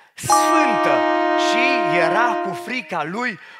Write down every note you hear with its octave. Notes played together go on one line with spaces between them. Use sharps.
D#4 F4 G#5 D6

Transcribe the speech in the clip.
sfântă și era cu frica lui